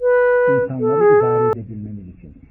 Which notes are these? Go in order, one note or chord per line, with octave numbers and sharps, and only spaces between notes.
B4
A4
G#4
A4